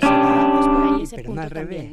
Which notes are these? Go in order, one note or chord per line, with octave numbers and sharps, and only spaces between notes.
C#4 D4 G4